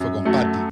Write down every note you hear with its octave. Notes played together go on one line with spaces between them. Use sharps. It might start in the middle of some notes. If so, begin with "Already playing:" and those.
Already playing: F#2
F#3 A3